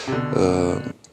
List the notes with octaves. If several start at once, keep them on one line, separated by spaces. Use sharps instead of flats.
C3
B2 D3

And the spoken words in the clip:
uh,